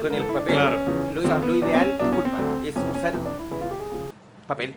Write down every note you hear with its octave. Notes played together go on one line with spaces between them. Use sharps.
G#2 E3 A#4
A4
E4
D4
G2 D3 F#3 C#4
C#4
E2 C#3 F3
D#2 D3 F3 C4
B3
E2 B2 F#3 D4
C4
C#4
C2 B2 F#3 D4
C#4
C4
D2 D3 F#3
F2 C3 E3 C#4
C#4
F2 C3 E3
D4
E4
E2 C#3 E3 E4
F4
G4
G#4
C#3 F3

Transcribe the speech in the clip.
con el papel. Claro. Lo, O sea- lo ideal, disculpa, es usar papel.